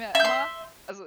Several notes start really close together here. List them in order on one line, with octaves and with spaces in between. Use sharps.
E5 G6 C6